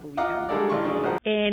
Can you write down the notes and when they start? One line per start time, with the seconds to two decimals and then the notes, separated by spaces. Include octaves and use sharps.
0.17 F4 D#5 F5 F#5 A#5 D6
0.49 G3 G#3 D4 A4 A#4 D5
0.69 A1 F5 C6 C#6
0.84 F#3 D4 G#4
1.04 A#1 A#4 C5 F#5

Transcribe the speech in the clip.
publicando. Eh,